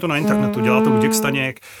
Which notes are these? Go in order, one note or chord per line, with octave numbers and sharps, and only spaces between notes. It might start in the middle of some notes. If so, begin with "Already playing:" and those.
G#3
A3